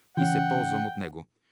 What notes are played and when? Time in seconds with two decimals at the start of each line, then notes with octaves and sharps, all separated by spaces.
0.17 C#3 E3 C#4 F#5 G5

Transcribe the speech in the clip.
и се ползвам от него,